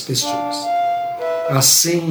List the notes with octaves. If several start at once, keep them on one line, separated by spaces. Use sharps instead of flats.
D4 F5
F5
B4 E5